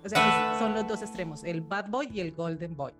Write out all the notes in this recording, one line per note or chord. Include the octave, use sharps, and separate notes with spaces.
A3 B4 E5 F#5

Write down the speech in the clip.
O sea, es, son los dos extremos, el bad boy y el golden boy.